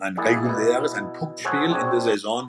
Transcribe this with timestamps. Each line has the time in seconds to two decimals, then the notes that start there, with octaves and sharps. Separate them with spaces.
0.17 A#3 E4 G#4 D5 F#5
0.45 B2 E4
1.45 G#4 C5 C#5 E5 F#5 A5
1.70 C4 D4 C#5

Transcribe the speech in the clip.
ein reguläres, ein Punktspiel in der Saison